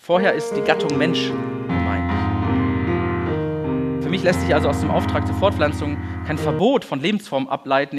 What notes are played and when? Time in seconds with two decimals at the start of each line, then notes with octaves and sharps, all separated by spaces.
0.13 A#3
0.51 G#3
0.63 A#3
0.76 G#3
0.91 C3
1.29 A#2
1.69 F2
2.09 G#2
2.42 A#2
2.47 C3
2.87 F3
3.26 D#3
3.64 C3
4.04 A#2
4.30 F2
4.55 G#2
4.82 G#2
4.90 F2
4.98 G#2
6.38 D#3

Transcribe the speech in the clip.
Vorher ist die Gattung Mensch gemeint. Für mich lässt sich also aus dem Auftrag zur Fortpflanzung kein Verbot von Lebensformen ableiten,